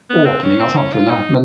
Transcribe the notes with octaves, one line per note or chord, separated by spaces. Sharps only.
B3
C4
C#4
C4
C#4
F4
D#4